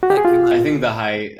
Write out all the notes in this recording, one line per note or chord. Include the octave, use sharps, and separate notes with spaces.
F#4
G4
G#4
F4